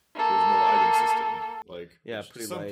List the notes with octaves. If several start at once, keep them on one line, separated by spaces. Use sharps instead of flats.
A#3 A4